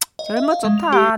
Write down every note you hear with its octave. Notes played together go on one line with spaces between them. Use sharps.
D#5
E5
F5
G#3
F7
G4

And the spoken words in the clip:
젊어 좋다.